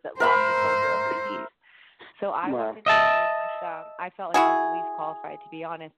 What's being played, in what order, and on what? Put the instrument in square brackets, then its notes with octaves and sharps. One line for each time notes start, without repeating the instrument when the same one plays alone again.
[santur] A#4 E5 B5 [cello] C5
[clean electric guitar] D#5 E5 A5
[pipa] E4 F#4 G#4